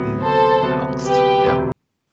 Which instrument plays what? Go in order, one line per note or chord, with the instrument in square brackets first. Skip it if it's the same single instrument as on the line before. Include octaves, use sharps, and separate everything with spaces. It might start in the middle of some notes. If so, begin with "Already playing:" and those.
Already playing: [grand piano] D2 C3 F#3 B3
[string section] A4 C5
[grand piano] D2 C3 F#3 B3
[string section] G4 B4
[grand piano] E1 D2 C3